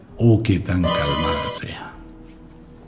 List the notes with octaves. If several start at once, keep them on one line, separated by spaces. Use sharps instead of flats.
F3 B4 D5 D#5 B5 C6